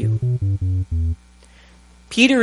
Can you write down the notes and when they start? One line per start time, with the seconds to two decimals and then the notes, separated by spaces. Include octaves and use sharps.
0.03 A2
0.22 B2
0.42 G2
0.61 F#2
0.92 E2